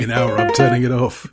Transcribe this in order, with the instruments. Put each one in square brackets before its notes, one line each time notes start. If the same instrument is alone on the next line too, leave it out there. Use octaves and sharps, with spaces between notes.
[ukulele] C5
C#5
F4
A#4
F4